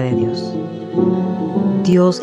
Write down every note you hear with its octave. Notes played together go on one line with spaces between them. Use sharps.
A2 F3
E3
F3
A2 F#3
E3
G3